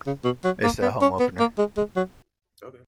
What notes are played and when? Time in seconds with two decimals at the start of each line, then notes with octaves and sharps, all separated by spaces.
0.06 C#3
0.24 B2
0.44 F#3
0.64 A#3
0.82 B3
1.02 C#4
1.20 B3
1.39 A#3
1.58 G#3
1.77 G#3
1.96 F#3